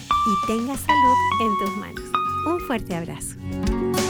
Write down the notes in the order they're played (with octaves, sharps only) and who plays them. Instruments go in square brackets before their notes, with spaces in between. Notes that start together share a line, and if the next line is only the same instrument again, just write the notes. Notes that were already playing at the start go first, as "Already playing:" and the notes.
[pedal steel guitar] D6
B5
C#6
D#6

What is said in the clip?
y tengas salud en tus manos. Un fuerte abrazo.